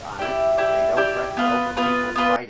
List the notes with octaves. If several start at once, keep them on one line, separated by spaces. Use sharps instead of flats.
E4 G4 D5
E4 G4 D5
E4 G4 D5
B3 F4 B4
B3 F4 B4
B3 F4 B4